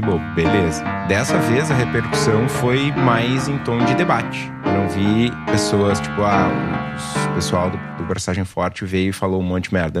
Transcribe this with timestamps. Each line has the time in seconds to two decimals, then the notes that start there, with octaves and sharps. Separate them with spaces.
0.03 D#2
0.44 D#3 A#3 D4
0.86 G2
1.28 D#3 A#3 D#4
1.70 D#2
2.12 D3 G#3
2.54 C2
2.96 C3 F3
3.38 D#2
3.80 D#3 G3 D4 F4
4.22 C3
4.63 D#3 G#3 D4 F4
5.05 D#2
5.47 D#3 G#3 D#4
5.89 D2
6.31 C3 D#3 G3 A#3
6.73 D2
7.15 D3 G3